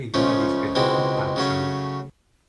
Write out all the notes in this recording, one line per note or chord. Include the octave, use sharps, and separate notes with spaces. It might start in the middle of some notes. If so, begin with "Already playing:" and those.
C#2 C#3 F3 A3 C#4
C#2 B2 G#3 C4 E4
C#3 F#3 A3 C#4